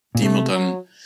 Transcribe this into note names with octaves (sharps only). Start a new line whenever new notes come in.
A#2
C3 A3
F#3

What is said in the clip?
die man dann